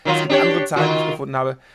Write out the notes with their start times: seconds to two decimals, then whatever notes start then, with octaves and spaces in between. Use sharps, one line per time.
0.05 D#3 F#3 F4
0.29 D4 G4 C#5
0.76 D#3 F4 F#4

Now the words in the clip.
Es gibt andere Zahlen, die ich gefunden habe.